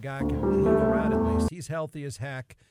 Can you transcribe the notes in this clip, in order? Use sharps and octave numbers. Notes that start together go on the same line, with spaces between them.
D2
G3
A3
A3
E2